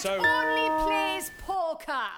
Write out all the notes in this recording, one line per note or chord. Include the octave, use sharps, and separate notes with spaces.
D#4 A6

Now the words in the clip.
so only plays poker.